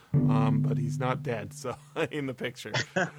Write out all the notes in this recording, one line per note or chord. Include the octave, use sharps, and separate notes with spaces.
D3 B3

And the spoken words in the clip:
um, but he's not dead. So in the picture,